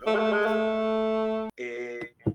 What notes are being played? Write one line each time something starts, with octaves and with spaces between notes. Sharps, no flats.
A3
G#3
A3
G#3
A3